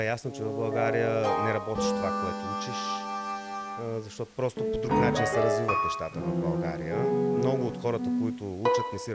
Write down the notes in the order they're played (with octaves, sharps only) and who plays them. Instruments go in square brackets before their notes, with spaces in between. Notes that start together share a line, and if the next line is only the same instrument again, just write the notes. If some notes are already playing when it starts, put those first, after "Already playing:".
[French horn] C#3
[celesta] E5 F#5
[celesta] A#4 G#5 A#5 [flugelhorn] D#5 [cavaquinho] G5 C6 C#6
[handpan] G#3 B4 [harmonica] D4 G4
[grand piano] A3
C#2 D3 A3 B3 A#5
C#5 D#5 F#5
G#4 D5 E5
C#6 D#6 D#7
[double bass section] E3 F3 C4
[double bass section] C#3 F#3 B3 [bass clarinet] G#4
[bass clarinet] B3
[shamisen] B4